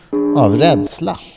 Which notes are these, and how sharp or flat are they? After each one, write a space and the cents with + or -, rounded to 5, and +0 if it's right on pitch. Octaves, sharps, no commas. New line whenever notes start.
D4 +0 G#4 -20